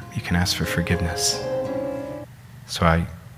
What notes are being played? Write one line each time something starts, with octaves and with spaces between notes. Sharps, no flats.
F4
D#3
D4 G#4 C5
G4 G#4 B4 C5 D5 F5
D#2 C3 B3 C4 C5 A5
C#4 D4 E4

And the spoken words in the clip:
You can ask for forgiveness. So I